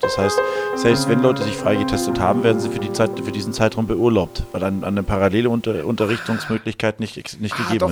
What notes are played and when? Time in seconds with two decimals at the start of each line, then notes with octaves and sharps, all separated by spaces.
0.03 C5
0.21 G#4
0.38 C5
0.55 G#4
0.73 C4
0.90 C#3
1.07 C#3
1.24 C#3
1.41 C5
1.58 C4
1.76 C4
1.93 F4
2.09 A#2
2.27 G3
2.44 A#2
2.62 A#2
2.79 G3
2.96 G3
3.13 C4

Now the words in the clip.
Das heißt, selbst wenn Leute sich freigetestet haben, werden sie für, die Zeit, für diesen Zeitraum beurlaubt, weil an, an eine parallele Unter Unterrichtungsmöglichkeit nicht, nicht Ah, gegeben doch.